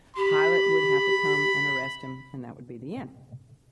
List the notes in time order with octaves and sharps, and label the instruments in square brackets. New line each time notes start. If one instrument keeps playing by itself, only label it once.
[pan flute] G4 [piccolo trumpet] B5